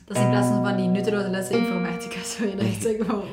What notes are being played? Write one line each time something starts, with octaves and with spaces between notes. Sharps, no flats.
B2
A#3